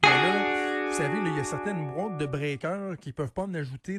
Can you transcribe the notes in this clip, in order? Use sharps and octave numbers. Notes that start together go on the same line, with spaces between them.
D4 F#4 G#4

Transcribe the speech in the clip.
Mais là, vous savez, là, il y a certaines boîtes de breakers qui peuvent pas en ajouter